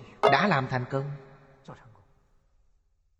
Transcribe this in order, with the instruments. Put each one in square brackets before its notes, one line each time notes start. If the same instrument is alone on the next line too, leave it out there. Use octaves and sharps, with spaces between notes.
[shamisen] G#4 C#5 F5